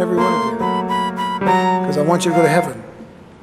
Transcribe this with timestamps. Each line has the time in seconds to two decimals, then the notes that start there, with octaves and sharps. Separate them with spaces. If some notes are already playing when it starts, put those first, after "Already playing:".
Already playing: A3
0.17 A#3 C6
0.60 F#3 B5
0.89 B5
1.17 B5
1.41 G3
1.46 F#3 A#5
2.31 F5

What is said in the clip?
every one of you. Because I want you to go to heaven.